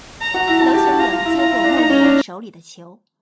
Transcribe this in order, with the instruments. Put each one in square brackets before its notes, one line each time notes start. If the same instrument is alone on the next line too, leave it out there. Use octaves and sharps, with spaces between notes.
[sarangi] A#5
[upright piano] F#4
E4
[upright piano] F#4 [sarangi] A5
[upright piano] G4
F#4
[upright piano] F4 [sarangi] A#5
[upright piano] F4
E4
[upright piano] F4 [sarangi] A#5
[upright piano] E4
D4
D#4
C#4
D4